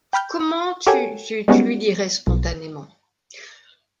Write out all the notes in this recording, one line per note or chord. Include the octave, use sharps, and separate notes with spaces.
G5 B5 F6 G6
F#4 G4 A4 A#4 C#5 G#5
G3 G#3 B3 C#4 D#4 F#4
B1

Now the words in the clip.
Comment tu, tu, lui dirais spontanément?